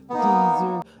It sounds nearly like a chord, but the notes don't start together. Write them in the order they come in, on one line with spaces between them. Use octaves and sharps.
B3 D#4 A#3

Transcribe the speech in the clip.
Deezer,